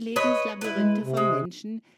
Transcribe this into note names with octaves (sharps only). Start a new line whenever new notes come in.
B4 C#5 D#5
E4 B4
G#3
C3
G#3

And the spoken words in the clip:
Lebenslabyrinthe von Menschen,